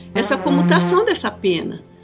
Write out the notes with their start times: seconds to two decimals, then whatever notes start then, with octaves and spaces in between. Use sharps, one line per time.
0.15 G3
0.25 G#3
0.35 F#3
0.46 F3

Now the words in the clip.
essa comutação dessa pena.